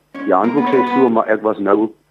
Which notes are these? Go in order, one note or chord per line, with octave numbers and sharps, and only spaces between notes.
C#4 C#5
A#3 A#4
B3 B4
C#5
B3 B4
B3 B4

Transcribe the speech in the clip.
die handboek sê so maar ek was nou